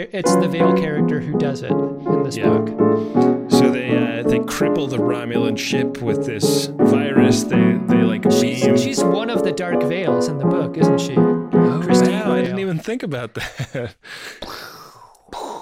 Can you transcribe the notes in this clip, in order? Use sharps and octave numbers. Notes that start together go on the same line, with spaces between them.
F#3 C#4 F4 B4
F#3 C#4 F4 B4
F3 G#3 B3
F3 G#3 B3
D3 G#3 C#4 F4
D3 G#3 C#4 F4
A2 G#3 D4 F4 A4
A2 G#3 D4 F4 A4
B2 G#3 C#4 F#4
B2 G#3 C#4 F#4
B2 A3 D4
B2 A3 D4
G#3 D4 F4
G#3 D4 F4
B2 G#3 C#4
B2 G#3 C#4
D3 G#3 C#4
D3 G#3 C#4
A2 G#3 B3 D4 F#4
A2 G#3 B3 D4 F#4
A2 F#3 B3
A2 F#3 B3
A2 G#3 B3 F#4 C#5
A2 G#3 B3 F#4 C#5
G#3 C#4 F4 A4 D5
G#3 C#4 F4 A4 D5
B3 F4 G#4 B4 D5
B3 F4 G#4 B4 D5
F3 G#3 C#4
F3 G#3 C#4
F3 G#3 B3
F3 G#3 B3
F#3 B3 F#4 B4
F#3 B3 F#4 B4